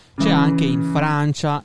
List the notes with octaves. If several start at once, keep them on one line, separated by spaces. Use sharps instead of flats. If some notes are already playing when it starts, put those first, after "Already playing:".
C#3 E3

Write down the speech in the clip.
c'è anche in Francia,